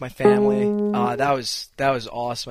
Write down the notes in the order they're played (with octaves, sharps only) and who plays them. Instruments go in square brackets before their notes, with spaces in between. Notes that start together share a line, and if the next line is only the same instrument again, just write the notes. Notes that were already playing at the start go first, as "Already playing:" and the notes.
[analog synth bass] G#3 [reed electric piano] G#4